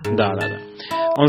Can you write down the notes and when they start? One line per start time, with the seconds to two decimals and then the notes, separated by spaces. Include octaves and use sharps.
0.04 G#2
0.41 A5
0.91 E4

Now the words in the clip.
да, да, да. Он